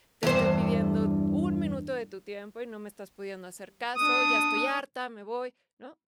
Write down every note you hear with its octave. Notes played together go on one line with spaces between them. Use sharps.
E2 G2 C5
D4 D#6